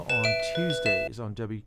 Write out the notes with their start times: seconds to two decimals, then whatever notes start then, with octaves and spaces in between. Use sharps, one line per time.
0.10 B4 E7
0.24 E5 D7
0.40 E5
0.55 B4
0.70 B4
0.86 E5 E7